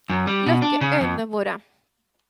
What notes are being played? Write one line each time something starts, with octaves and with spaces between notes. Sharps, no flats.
F#2
G3
B2
D4
C#3
F2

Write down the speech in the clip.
løkke øynene våre.